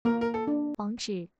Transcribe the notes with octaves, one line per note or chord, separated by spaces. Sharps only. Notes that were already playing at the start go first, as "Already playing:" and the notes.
A#3 A#4
A#4
A4
D4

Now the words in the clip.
网址